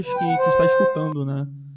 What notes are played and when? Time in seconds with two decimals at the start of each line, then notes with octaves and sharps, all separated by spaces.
0.05 B4
0.16 G5
0.27 F#5
0.38 C5